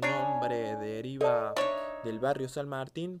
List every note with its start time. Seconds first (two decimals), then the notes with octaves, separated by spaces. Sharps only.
0.02 C#4 D4 C#5 G#5 A#5
1.21 D#4 A4 D5 D#5 A5
1.57 D4 D#4 C#5 E5